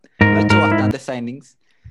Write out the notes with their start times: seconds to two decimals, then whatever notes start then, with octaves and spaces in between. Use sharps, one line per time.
0.21 G#2 A#4
0.50 G#2 A#4
0.72 E4